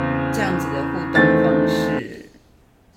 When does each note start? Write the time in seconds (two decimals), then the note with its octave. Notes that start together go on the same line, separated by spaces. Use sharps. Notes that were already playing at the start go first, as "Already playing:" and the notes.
Already playing: E2 C#3 E3 C4
1.15 E2 D#3 A3 C4 A6